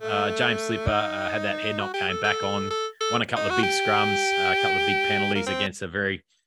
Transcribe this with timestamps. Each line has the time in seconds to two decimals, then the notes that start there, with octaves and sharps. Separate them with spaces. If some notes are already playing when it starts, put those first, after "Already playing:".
Already playing: A3
0.87 D#4
1.79 F#4
1.94 G4
2.09 A4
2.24 A4
2.71 A4
3.01 A4
3.36 D#4
3.50 F#4
3.63 G4
5.35 A#3
5.47 C4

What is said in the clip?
Uh, James Slipper uh, had that head knock, came back on, won a couple of big scrums, a couple of big penalties against a very,